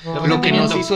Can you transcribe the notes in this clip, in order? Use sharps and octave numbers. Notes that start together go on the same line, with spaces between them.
E3
B3
A3
E4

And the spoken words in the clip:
lo que nos hizo